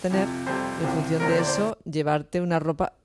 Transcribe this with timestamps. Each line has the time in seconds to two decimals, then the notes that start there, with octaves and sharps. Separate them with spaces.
0.10 F2 C3 F3
0.46 F2 C3 G3 C4 C5
0.83 C2 C3 F3 C4
1.20 E1 E2 D3 A3 C4 A#4
1.29 C5
1.38 D5
1.47 C5